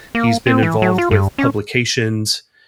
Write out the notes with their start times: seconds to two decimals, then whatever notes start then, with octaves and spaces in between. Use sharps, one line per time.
0.15 A#3
0.46 C4
0.63 E3
0.82 F#3
0.98 F4
1.11 G2
1.38 C#4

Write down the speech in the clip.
he's been involved with publications